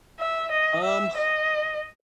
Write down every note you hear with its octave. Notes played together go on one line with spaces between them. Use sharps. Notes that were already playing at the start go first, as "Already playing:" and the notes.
E5
D#5
E5
D#5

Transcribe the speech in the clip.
Um.